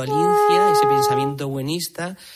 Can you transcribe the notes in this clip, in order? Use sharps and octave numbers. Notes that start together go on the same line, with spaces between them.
G#4